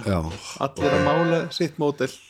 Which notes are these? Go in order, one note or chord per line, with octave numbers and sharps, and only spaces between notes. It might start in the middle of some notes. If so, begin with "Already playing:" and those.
F#2 E3 A#3 C5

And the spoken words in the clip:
Já, allir Ok. að mála sitt mótel